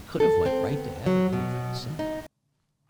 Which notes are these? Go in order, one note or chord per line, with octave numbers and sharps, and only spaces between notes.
A4
C4
B3
F#3
B2
D#4